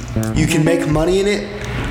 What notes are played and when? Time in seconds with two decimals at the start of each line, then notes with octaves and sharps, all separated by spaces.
0.16 A2
0.35 A#1
0.49 E3
0.66 C#4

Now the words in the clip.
you can make money in it,